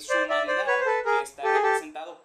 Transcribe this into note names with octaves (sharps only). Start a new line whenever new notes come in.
C5 D5
D5 E5
C5 D5
B4 C#5
C5
A4 B4
G#4 A#4
G4 A4
G#4
G4 A4